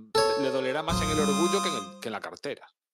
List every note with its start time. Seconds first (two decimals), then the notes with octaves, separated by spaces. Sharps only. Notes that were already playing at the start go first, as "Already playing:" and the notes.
0.15 A4 C#5
0.89 D#1 A1 F#3 F4 C5 D#6
1.19 G3